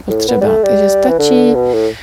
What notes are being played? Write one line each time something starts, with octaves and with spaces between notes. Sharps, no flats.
A2
B3
G3
A3
G3
E3
D3
B2
A2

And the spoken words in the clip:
potřeba. Takže stačí